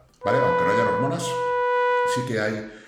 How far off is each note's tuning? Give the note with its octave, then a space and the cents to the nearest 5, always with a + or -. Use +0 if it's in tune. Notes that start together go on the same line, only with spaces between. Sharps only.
B4 +0
B4 -5